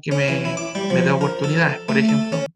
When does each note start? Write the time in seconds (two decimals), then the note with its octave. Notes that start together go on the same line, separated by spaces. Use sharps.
0.11 C#4
0.28 E3
0.45 E4
0.57 D6
0.75 G3
0.90 F3
1.21 A#4
1.44 A4
1.89 A3
2.09 A4
2.32 C#4